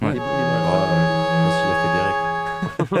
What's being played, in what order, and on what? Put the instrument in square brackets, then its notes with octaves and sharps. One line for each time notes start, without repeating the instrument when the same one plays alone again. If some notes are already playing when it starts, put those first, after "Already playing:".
[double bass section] E3 [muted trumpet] G#4 [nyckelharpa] C#5